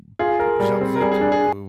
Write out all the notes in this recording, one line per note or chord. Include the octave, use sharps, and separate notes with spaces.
F4 G#4
A#4
G3
C4
A#4
G3 G#4
G#4
D4
G#4